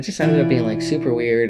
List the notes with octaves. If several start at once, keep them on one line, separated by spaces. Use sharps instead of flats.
B2 E3 E4 F4 C#5 D5